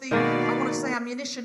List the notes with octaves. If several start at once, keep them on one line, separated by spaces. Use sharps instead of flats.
B2 D#3 G#3 A#3 F#4 D5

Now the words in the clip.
the. I wanted to say ammunition.